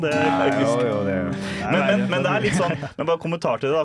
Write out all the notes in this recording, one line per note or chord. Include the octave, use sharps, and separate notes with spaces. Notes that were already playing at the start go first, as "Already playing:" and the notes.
Already playing: C#3
C#4 E5
C#3 D5
G3
E2
G3
C#4
D3